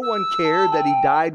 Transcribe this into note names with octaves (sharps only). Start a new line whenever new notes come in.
E6
A5
G5